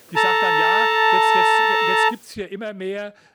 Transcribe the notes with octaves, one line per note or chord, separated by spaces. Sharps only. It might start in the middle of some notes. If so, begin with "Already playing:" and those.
A4 A5 A#5